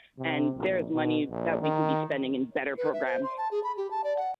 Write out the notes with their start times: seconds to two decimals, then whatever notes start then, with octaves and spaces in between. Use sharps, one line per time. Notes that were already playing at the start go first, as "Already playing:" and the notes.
0.18 C3
0.55 A#1
0.94 B2
1.30 A#1
1.61 D#3
2.78 B4
2.93 E5
3.06 C5
3.23 C6
3.38 A5
3.51 G#4
3.64 B5
3.77 G4
3.91 A5
4.04 D5
4.17 F#5